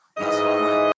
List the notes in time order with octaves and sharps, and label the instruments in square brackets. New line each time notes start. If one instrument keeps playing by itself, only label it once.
[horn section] G#2 E3 D#5